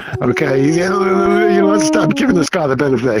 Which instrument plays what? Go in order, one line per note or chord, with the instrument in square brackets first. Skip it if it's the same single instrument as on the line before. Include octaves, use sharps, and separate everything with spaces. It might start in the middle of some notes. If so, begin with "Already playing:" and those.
[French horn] F#4
F4
D#4
C#4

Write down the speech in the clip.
Okay, you know, let's stop giving this guy the benefit.